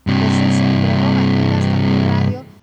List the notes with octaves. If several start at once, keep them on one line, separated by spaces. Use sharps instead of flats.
G2 C3